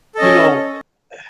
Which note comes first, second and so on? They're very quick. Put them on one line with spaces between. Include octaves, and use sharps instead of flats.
A4 D#5 C#4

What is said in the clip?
you know,